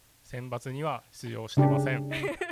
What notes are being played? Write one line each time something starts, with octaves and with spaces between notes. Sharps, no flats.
C#3 D4 G4